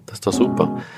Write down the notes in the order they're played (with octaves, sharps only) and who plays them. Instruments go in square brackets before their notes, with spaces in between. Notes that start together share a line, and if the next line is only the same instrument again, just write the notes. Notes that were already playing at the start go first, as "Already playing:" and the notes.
[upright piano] B2 G#3 C#4 F#4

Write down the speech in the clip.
Das ist doch super.